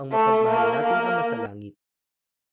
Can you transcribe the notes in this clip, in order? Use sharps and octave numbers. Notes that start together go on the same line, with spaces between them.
A3
A#3
A#3